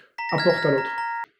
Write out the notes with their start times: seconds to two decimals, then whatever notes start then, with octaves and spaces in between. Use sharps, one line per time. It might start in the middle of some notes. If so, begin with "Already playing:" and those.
0.18 A#5 B6
0.29 A#6
0.38 F6 G#6
0.50 A#6
0.58 F6
0.78 A#5
0.98 A#5